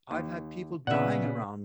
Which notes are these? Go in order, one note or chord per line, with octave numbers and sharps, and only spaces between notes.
D#2
A#2 C#3 B3 B4 D5 E5 F#5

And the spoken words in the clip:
I've had people dying around